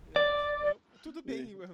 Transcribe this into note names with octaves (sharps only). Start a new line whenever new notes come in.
D5